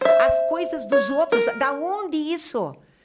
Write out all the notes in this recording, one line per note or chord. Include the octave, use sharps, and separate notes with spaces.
C5 E5
C#5
A#4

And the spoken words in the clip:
às coisas dos outros? Da onde isso?